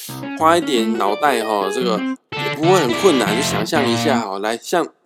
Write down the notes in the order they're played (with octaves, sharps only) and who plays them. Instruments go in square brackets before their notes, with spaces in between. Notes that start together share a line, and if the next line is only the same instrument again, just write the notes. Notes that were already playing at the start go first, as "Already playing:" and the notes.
[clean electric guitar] C2
C#4
G2
C#4
A3
F#4
D5
G#4
D#5
G#4
F#3
C4
[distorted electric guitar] D4 A4
D3 A4
E4 D5
F3 A3
A#2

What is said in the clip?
花一点脑袋哈，这个。也不会很困难，就想象一下哈，来像